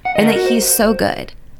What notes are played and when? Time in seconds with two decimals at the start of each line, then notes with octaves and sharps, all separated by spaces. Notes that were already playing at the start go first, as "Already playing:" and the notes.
0.05 F#5
0.15 D#5
0.26 A#4
0.36 F#4
0.46 C5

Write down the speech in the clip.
and yeah. that he's so good.